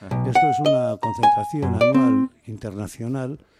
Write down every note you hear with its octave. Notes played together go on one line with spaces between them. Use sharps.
B1
F#5
D#5
A#5
G#5
F#2
D5
C4